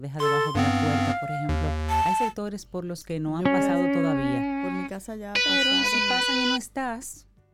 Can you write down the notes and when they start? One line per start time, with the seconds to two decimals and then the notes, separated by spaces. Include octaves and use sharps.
0.20 A4 C6
0.55 G2 B3 C4 F5
1.49 D#2
1.89 A5
3.45 C#4
5.36 B4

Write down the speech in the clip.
deja debajo de la puerta, por ejemplo. Hay sectores por los que no han pasado todavía. Por mi casa ya pasaron. Pero si pasan y no estás,